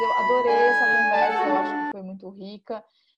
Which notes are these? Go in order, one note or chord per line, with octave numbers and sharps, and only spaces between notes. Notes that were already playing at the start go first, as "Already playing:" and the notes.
Already playing: B5
B2 A3
D3 G#3 G#5
D3 A3
D3 A3 A5
F#5
A4
F#4
C#3 G#3 D4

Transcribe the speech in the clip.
Eu adorei essa conversa, eu acho que foi muito rica.